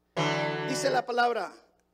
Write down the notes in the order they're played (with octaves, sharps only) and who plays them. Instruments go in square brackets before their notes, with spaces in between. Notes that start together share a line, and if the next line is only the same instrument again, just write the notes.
[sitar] D3 E3 F#3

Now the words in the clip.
Dice la palabra,